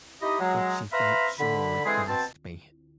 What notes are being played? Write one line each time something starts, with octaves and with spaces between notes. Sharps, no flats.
D#4 E4 G4 D#5
F#3 G#3
B4 C5 E5 F5 A#5 B5
D3 B5
D3 E3 G#3 C4 G#4
B2 C4 A5